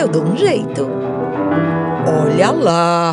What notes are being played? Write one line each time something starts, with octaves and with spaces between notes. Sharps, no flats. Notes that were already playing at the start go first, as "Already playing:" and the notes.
Already playing: E3 A3
F#2
B3
C3
B3
C3
G3
E2
B3
G2
E3
E2
B3
C3
A3
A2
B3